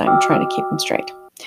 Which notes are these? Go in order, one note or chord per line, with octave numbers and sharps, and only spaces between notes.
F#4 D#5 G5 D6 E6 F6